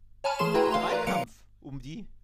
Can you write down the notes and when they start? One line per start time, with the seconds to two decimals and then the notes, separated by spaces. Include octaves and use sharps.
0.24 C#5 G#5 A5 B5 F6
0.39 E3 A3 G#4 C6 E7
0.54 E4 F#4 B4 G5 A#5 C6
0.71 F5 C6 F7
0.89 A#4 B4 D5 A#5
1.07 F#3 F5 C6 C#7 D7 F7